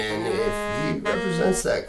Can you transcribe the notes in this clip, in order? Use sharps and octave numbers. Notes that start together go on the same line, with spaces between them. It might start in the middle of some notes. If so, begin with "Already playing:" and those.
D#3
F3
F#3
G#3
G#3
A#3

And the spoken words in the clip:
and if he represents that